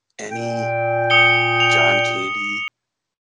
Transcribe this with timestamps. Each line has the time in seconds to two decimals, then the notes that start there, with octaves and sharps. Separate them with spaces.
0.31 A#2 G5
1.10 D#6 C#7 G7
1.60 F7